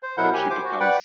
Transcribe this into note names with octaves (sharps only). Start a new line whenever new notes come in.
C5
B2 F#3 E4 A#4 F#5 G6
G4 G#5
C5 D6
F#4
B4 D5 F#5 G5 B5